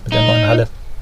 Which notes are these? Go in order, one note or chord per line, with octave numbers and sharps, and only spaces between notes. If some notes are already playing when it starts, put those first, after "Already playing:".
D#4